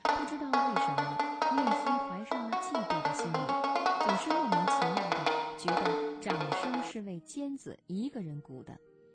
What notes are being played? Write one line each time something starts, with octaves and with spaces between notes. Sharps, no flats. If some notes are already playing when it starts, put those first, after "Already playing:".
D#4
D4
C#4
C#4
D4
D4
D#4
D4
C#4
D4
C#4
E4
F#4
E4
D#4
D4
A#3
C4
C#4
C#4
F4
F#4
D#4
E4
D#4
D4
C#4
B3
G3
E3
D#3
E3
D#3
D3
D#3
F3
F#3
F3
E3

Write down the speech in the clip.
不知道为什么内心怀上了嫉妒的心理，总是莫名其妙的觉得掌声是为尖子一个人鼓的，